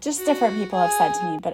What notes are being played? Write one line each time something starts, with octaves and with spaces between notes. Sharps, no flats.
F#4
G#4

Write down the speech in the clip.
just different people have said to me, but